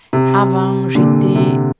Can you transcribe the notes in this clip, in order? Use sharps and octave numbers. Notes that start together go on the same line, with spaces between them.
C3
A#2 D3
C3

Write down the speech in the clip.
Avant, j'étais